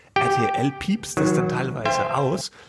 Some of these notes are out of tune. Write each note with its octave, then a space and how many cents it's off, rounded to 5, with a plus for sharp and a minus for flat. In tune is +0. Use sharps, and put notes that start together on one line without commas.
G4 +0 G5 +0
D#3 +30 F#3 -15
C5 +0 E5 +35 G5 +30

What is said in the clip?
RTL piepst das dann teilweise aus.